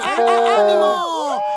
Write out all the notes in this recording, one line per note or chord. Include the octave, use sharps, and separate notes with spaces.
A#3
G#3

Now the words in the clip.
¡Ah, ah, ánimo!